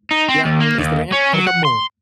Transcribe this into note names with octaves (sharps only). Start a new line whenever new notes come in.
D#4
C4
D#2
A#3
D#2
C#4
F#3
F#5
C6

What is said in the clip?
yang istilahnya bertemu.